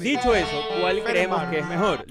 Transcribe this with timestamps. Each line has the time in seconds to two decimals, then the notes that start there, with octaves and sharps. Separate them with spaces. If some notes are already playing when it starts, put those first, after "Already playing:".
0.14 B3
0.30 G#3
0.42 A3
0.70 G3
0.99 G#3
1.17 F#3
1.36 F3
1.55 F3
1.70 F#3
1.73 G3
1.87 C4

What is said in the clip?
Dicho eso, ¿cuál creemos que es mejor?